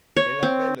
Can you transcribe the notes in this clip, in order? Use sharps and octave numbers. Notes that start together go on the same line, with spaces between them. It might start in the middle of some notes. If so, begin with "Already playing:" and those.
C#5
C4